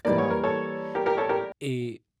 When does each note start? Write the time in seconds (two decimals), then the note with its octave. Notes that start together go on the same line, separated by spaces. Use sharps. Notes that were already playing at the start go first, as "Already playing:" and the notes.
0.05 E3 G3 A#3 D5
0.18 C#5
0.30 A#4
0.44 A4 C#5
0.95 G4 A#4
1.06 G4 A#4
1.17 A4 C#5
1.29 G4 A#4